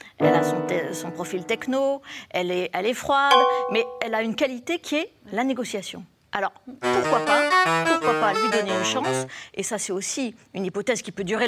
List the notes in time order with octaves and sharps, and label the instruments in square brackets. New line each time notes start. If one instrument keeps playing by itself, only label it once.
[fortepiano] D3 D#3 B3 D5 E5 F#5
[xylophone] B4 F#5 G5 C6 C#6 G7
[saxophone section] B2
D#3
D4
F#4
E3
E4
D#3
A4
G#3
A2
C3